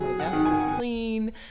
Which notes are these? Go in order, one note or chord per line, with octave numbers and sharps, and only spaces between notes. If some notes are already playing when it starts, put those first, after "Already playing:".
Already playing: F#3 G#4
F#5
D#3
G#5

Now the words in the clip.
My desk is clean.